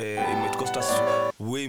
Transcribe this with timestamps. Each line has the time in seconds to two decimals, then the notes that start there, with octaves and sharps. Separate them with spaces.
0.17 A2 G3 B3 G5
0.25 A5
0.32 G5
0.40 A5
0.64 F#5
0.80 C#5
0.88 A2 G3 B3 D5
1.07 C#5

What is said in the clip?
it might cost us way